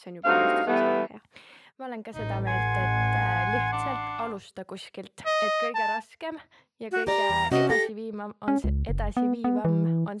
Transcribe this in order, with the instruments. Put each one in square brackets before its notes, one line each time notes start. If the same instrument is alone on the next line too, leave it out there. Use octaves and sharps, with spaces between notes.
[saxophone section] G2 A3 C4 D#4 F#4 F5
E3 G3 A3 B3
[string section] A1 [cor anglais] D#4
[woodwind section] F#5 C6 [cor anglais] G#5
[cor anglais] D4
[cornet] D#5
A5
[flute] F#4
[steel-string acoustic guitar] G4 D5 [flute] A#5
[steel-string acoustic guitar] E2
[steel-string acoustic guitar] C3 C#4 F#4 [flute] D#5
[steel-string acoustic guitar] G4 A4 [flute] A#6
[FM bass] C#4
C#2
F#1
B3
B3
E3